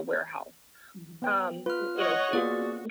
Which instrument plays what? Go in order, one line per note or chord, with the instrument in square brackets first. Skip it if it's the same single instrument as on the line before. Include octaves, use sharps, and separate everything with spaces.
[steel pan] B3 G5
[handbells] F4 F6 [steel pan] B4
[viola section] C#5 D#5 F#5
[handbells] A#3 G#4 D5 [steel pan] B3 F4 [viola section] F#4